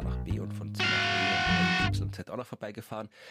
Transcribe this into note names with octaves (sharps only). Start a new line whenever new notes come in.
B1
G#2
F#4 F5
F#2 F3
G1 C2